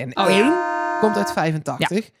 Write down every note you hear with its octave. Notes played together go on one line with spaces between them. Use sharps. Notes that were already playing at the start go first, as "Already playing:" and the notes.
D#4 F4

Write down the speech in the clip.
En Oh, ja. 1 komt uit 85.